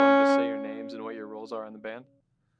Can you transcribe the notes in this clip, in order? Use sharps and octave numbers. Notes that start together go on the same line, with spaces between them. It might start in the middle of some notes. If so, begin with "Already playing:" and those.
Already playing: C#4